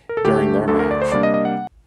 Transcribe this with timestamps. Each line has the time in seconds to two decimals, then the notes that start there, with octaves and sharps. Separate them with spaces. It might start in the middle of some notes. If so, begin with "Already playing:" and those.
0.09 A#4
0.17 A4
0.25 D2 D3 A3 D4 G4
0.68 D2 D3 A3 D4 A4
0.79 A#4
0.91 D5
1.02 C5
1.12 C3 G3 A#3 D4 D5
1.23 D#5
1.34 D#5
1.45 F#5